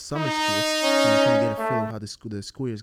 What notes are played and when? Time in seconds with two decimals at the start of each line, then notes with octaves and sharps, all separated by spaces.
0.16 D#4
0.83 C#4
1.58 A3